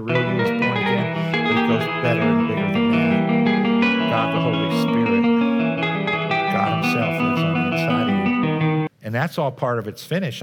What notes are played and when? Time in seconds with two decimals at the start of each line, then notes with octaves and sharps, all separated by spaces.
0.09 E3
0.15 B4
0.27 G3
0.39 A#4
0.45 A#3
0.62 G3 B4
0.76 G#4
0.81 G3
0.86 A#4
0.98 E3
1.16 E3
1.33 A#3 G#4
1.46 G#4
1.51 A#3
1.57 G4
1.69 E3
1.81 G#4
1.87 E3
2.05 E3
2.22 A#3
2.40 E3
2.57 G3
2.75 A#3
2.93 E3
3.11 G3
3.29 A#3
3.46 G3 G#4
3.65 A#3
3.82 C#4 B4
4.00 E3
4.17 C#4
4.35 E3
4.53 C#4
4.71 A#3
4.88 A#3
5.06 A#3
5.24 A#3
5.41 C#4
5.59 E3
5.78 E3 G#4
5.95 G3
6.07 G#4
6.13 E3
6.30 E3 G4
6.48 G3
6.66 E3
6.84 B3
7.02 E3
7.20 B3
7.37 E3
7.55 B3
7.72 E3
7.90 B3
8.08 G3
8.26 B3
8.43 D#3
8.61 D#3